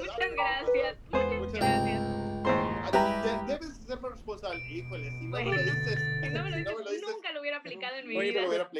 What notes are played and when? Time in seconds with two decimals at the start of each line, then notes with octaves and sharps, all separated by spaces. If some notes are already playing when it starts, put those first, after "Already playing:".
0.18 A#4 D#7
0.38 G5 A#5 B5 D6
0.67 B4
1.13 E2 G#3 B3 C5 G#5
1.61 C#2 G2 C3 A3 G5
2.45 A1 D#2 G#4 C5 A#5 C6
2.93 G3 G#3 E4 G4 B4 A#5
4.53 B2 D7
5.52 D3 A6
5.97 A6